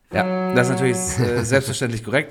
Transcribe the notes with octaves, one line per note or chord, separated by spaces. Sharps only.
F#3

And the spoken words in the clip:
Ja, das ist natürlich äh, selbstverständlich korrekt.